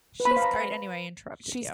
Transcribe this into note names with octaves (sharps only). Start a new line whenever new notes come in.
B4
B5
C5
F5
A#5